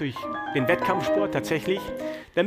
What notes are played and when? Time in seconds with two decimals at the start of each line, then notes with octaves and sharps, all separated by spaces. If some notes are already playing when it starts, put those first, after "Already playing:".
0.16 C6
0.23 D#4 D5 D6
0.34 G#5 G#6
0.46 D#4 G5 G6
0.59 D#5 D#6
0.70 B2 C5 C6
0.82 B4 B5
0.94 D#4 G4 G5
1.05 D#4 D#5
1.17 D#3 C5
1.42 G#3
1.64 D#3 C5
1.77 B4
1.88 B3 C5
2.00 D#4 D#5